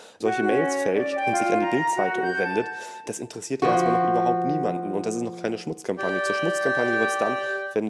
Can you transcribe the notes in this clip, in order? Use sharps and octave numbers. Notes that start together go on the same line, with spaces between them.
F#4
C#4
D5
G5
F4
A#5
F#4
G6
A5
F3 F#4
G4 D5 G5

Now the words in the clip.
solche Mails fälscht und sich an die Bildzeitung wendet, das interessiert ja erstmal noch überhaupt niemanden. Und das ist noch keine Schmutzkampagne. Zur Schmutzkampagne wird es dann, wenn